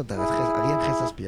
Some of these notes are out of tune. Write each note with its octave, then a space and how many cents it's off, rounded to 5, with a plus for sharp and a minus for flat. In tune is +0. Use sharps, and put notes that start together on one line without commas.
E4 +0 G#4 +0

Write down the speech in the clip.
Eta jez- agian jezazpia.